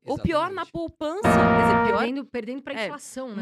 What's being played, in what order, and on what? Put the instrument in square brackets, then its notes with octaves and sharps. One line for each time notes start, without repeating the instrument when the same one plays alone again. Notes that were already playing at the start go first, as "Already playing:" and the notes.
[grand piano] A1 F2 D#5 [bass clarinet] A#3 [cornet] A#4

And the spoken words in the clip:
Ou pior, na Exatamente. poupança. Quer dizer, pior. Perdendo, perdendo pra É, inflação, né?